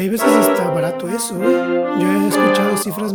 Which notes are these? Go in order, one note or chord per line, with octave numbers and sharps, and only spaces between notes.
D4 G4 A#4 B4 C#5 E5
C4
A#3
F3 C4 F4 C5 F5
D4
G3 D4 G#4 C5 D5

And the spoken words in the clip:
hay veces está barato eso, güey. Yo he escuchado cifras